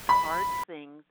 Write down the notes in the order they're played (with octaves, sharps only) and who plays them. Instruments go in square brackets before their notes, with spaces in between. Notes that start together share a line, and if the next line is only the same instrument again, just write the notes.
[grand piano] B5